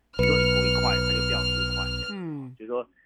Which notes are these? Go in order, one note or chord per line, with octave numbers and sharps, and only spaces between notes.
B1 B4 F6 C#7